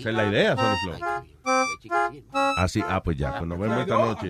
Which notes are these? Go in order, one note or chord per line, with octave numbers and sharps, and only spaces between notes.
F#4 A4
C4 A#5
F4 G#4
C4 D6
F4 G#4
C#4 E6
F4 A4
C#4
F4 A4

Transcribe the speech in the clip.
esa es la idea, Sony Flow. Ay, qué bien. Si hay chicas, sí, hermano. Ah, sí, ah, pues ya, pues nos vemos esta dos, noche.